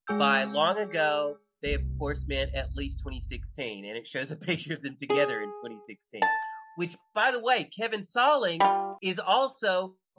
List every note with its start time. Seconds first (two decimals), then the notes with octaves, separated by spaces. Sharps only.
0.07 G#3 G#4 G#5 E6 G6
1.66 F#1 C2
5.10 G#4
6.22 A5
8.60 G3 F4